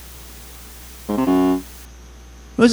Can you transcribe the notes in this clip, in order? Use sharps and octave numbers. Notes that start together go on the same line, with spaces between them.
G#2
C3
F#2